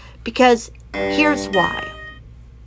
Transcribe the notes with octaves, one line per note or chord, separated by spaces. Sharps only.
G2
D#5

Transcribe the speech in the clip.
Because here's why